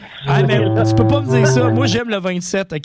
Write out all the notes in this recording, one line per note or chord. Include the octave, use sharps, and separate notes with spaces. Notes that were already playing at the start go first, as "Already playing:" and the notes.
C#3
C3
A2
C3
A2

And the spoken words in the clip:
Ah, mais tu peux pas me dire ça. Moi, j'aime le 27, OK?